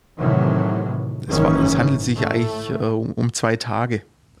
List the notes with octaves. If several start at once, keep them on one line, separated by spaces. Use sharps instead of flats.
A2 C3 D#3 E3 F#3
F#1 G#2 D#3 E3 C#4
A2 A3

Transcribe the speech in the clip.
es, war, es handelt sich eigentlich äh, um, um zwei Tage.